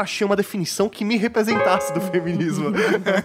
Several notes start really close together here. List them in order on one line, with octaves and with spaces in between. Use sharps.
G#4 C5 C#5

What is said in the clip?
achei uma definição que me representasse do feminismo.